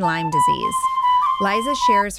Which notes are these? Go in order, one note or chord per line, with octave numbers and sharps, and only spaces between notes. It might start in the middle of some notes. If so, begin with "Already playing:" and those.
A5
B5
C6
C6
B5
D6
C6
C6
B5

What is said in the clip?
Lyme disease. Liza shares